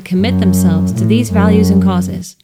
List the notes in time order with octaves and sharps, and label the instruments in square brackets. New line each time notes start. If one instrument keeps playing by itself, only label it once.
[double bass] F#2
A2
F#2